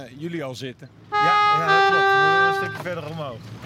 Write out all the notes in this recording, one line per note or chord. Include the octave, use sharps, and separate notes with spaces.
G#4
G4
G4